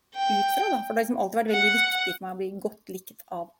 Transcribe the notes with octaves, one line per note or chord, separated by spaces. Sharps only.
G5
F#5